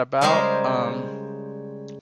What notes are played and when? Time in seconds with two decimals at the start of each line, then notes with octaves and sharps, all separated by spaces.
0.21 C#3 G3 G#3 A#4 C5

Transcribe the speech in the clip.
about. Um,